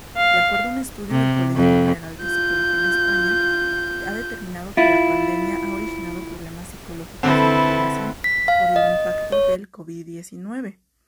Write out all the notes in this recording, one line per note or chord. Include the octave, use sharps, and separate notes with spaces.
F5
C3
F2
F4 G6
E4 F4
D3 C4 E4 A4 B4
B6
F5
D#5
C#5